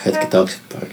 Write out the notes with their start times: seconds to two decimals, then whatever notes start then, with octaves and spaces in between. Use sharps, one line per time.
0.13 D#4